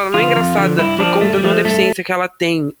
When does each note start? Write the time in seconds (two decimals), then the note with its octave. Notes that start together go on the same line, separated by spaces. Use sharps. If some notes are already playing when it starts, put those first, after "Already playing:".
0.14 D3 F3 F4
0.36 F2
0.57 D3 F3
0.79 G2 E4
1.00 F3 D4
1.21 G2 A3
1.33 G3
1.43 F3 A3
1.65 G2 A3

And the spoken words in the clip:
Ela não é engraçada por conta de uma deficiência que ela tem.